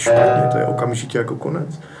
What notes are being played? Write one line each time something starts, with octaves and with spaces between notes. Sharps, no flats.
A#2
B2
B2